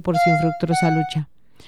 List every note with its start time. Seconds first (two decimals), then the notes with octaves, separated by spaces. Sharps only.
0.14 F5
0.71 F#5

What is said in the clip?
por su infructuosa lucha.